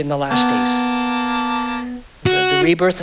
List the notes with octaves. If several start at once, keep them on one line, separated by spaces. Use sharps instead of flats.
A#3 B3 A5
F#4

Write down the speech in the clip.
in the last days. The, the rebirth